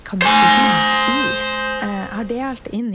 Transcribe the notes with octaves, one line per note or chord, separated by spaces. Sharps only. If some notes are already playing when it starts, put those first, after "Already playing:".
C5 G#5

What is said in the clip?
kan rydde i. Eh, jeg har delt inn